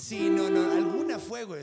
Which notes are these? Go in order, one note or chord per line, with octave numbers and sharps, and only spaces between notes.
E4 G4